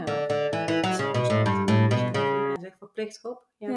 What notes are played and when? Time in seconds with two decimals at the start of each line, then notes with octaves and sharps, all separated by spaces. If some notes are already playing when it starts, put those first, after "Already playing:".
0.07 D3
0.30 D3
0.53 E3
0.68 E3
0.84 F#3
0.99 C#3
1.14 B2
1.30 A2
1.46 G2
1.68 A2
1.91 B2
2.14 C#3